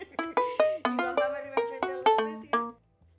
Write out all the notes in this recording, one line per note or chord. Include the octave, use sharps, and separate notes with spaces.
E4
B4
D#5
B3
F4
D5
A#4
F#4
A4
A3
A#3